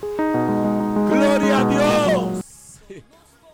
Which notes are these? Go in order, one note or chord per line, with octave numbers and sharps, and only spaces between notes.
G#4
D#4
B2
G#3
G#3
D#4
G#3
D#4
D#4
G#3
B2
G#3
A#2
F#3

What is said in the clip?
Gloria a Dios.